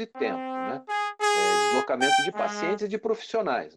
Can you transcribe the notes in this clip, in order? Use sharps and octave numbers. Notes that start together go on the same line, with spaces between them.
C4
G#4
G#4
G5
G#3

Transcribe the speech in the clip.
e tempo, né, é, deslocamento de pacientes e de profissionais.